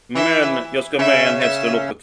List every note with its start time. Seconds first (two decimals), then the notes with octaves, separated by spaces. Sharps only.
0.15 E3 E4 E5
0.98 C#3 C#4 E5
1.40 E5